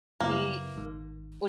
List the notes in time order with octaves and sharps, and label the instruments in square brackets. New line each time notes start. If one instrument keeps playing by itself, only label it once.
[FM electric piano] F#2 C#3 F#3 B3 E4 [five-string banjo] A#3
[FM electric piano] G#1 G#2 D#3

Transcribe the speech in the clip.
e o